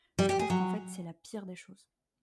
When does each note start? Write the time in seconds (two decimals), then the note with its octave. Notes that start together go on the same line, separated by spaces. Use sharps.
0.19 G3
0.29 G4
0.39 G#4
0.50 F#3